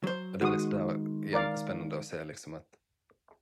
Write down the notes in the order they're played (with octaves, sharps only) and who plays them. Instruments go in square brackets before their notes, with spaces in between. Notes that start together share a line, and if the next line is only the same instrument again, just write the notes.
[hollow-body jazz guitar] F#3 C5
[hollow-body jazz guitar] D#3 G#3 [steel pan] F#4 D#6
[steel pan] A#4 D5 F5